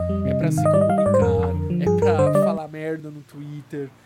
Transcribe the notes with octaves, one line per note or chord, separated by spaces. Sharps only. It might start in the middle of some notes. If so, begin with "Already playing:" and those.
Already playing: F2 D#5
G3
C3
D#3
G#2 F5
D#5
G3 D5
D#5
G3 F5
D#5
G#2 D5
C5
F2 A#4
F2
D3
F3
G2 G#4
G2 A#4
D3 C5
D#5
G3 D5
D#5